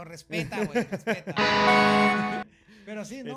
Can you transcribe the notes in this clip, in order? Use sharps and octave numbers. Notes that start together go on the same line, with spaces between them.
G#3 B4
F#5 C#6